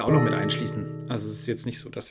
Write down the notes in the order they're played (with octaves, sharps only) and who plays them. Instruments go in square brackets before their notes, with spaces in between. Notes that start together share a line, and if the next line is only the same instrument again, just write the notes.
[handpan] B2 D#3 G#4 A4 D5 D#5